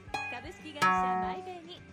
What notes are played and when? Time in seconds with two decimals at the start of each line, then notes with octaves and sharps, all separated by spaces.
0.14 G#5
0.82 F#3